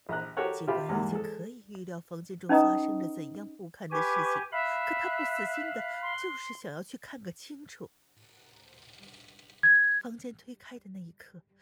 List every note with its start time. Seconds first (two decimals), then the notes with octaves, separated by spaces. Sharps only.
0.09 A#1 A#5 F#6
0.37 F#4 G4 A4 A#4 C#5 F#5
0.67 C3 F4 G4 B5
0.89 E2 G#2 G3 A#3
1.12 G#3 A4
2.49 C#4 D#4 B4 D#5 A#5 D#6
3.91 G4 B4 G#5 C#6 D6
4.52 E5 F5 B5 F#6
6.02 C6
9.63 G#6